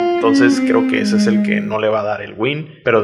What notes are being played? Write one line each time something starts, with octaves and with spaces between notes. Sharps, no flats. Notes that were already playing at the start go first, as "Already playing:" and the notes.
Already playing: F4
C#4
C4
G#3